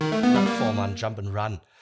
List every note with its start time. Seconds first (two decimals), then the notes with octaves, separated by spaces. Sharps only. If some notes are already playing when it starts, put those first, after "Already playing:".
0.01 D#3
0.12 A3
0.23 B3
0.35 G3
0.46 A#3